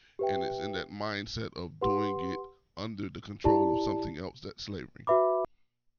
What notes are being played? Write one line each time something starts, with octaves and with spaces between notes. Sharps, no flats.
G4 B4 E5 G5
G4 B4 F#5 C6
E4 G4 D5 A5
F#4 B4 E5 B5 D6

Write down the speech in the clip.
and it's in that mindset of doing it under the control of something else, that's slavery.